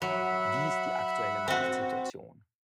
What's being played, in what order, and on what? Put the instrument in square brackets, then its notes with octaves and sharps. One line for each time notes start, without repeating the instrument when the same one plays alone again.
[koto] F#3 [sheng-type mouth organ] E5 F#5 B5
[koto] C4 F#4